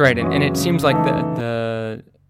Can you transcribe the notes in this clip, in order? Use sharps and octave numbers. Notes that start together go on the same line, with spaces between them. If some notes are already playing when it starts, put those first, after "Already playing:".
Already playing: F#2
E3 G#3 C#4 F#4
C#3
E3 A3 D#4 A4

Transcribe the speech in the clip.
right, and and it seems like the the